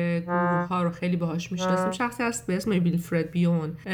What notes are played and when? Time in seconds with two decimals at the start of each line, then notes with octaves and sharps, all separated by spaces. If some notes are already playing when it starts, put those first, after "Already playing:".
0.22 F3
1.53 F#3